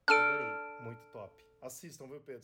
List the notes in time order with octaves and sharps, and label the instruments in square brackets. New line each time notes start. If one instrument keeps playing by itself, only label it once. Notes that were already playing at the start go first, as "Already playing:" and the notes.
[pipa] D4 A4 [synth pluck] F6 D7